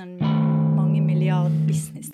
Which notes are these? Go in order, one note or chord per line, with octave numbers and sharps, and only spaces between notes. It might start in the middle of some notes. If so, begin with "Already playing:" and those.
D#3 A3 F5 B5